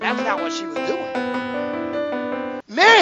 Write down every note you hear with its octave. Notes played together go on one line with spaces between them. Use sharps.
A3
B3
C4
D4
E4
C4
B3
B3
D4
E4
D4
B3
C4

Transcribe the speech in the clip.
That's not what she was doing. Mary